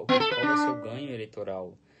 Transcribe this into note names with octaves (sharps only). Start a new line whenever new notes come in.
B3
A4
B4
D4